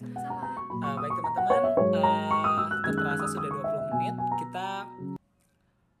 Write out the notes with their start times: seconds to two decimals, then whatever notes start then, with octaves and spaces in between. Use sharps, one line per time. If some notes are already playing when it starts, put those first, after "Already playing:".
Already playing: B2 G#3
0.16 F#5
0.30 A#5
0.43 A#5
0.57 C#6
0.70 A#2 F#3 B5
0.84 C#6
0.97 D#6
1.10 C#6
1.24 A#5
1.37 F#5
1.50 C#5
1.64 E5
1.77 G#2 F#3 C#5
2.03 A#5
2.31 C#6
2.44 D#6
2.58 E6
2.71 F#6
2.84 F#2 D#3 G#3 G#6
2.98 F#6
3.11 F#6
3.19 D#6
3.24 E6
3.37 D#6
3.51 C#6
3.64 E5
3.78 E5
3.91 B2 F#3 G#5
4.18 G#5
4.32 A#5
4.98 C#3 F#3